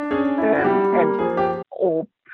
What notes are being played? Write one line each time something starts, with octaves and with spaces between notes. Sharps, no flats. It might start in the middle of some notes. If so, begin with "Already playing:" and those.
Already playing: D4
C#4 G#4
E4
F#4
G3 G4
A#3
F3 G#4
G4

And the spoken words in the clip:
Um, en op,